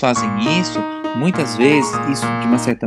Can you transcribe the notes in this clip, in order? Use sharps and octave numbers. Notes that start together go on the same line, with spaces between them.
A#2 C#6
D#4
D#4
D#4
A#2
G#3 G#5
A#5
C#6
A#2 D#6
A#2
D#4